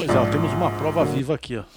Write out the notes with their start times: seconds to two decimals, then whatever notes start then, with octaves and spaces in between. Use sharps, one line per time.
0.08 A#1 G#2 F3 D5
1.01 D3 F#3 A#3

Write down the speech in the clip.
Pois é, ó, temos uma prova viva aqui, ó.